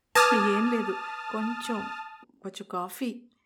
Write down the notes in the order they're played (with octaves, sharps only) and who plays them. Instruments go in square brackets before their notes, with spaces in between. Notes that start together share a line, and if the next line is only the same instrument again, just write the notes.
[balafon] B4 [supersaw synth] A5 D#6 F6 [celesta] D6 G#6 A#6